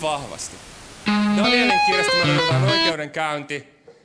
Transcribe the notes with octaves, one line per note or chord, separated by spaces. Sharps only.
G#3
B3
G#5
G#4
C5
D3
B4
C3
E4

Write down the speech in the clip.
vahvasti. Danielin kirjasta me löydetään oikeudenkäynti.